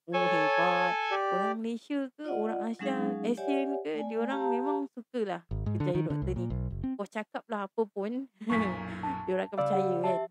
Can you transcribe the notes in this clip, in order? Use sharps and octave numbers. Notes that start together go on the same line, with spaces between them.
A4 C#5 G#5
G4 D5
F4 D5 D#5 F#5
F#3 G#3 C#4 D#4 G#4 F5
G4 C#5 D5 E5 F#5 G#5
A3 D5 G#5
G4 F5 A5 A#5
G#1
G#2
D3
D#3
D3
C2
A#2
B1
F#1
C4
B1 F#2 A#2 C#6 B6
A5
C#3 G3 D5 F5 E6
G4 F#5
G4 E5 A5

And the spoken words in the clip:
Oh, hebat. Orang Malaysia ke, orang Asia, Asian ke, dia orang memang sukalah kerjaya doktor ni. Kau cakap lah apa pun, dia orang akan percaya kan.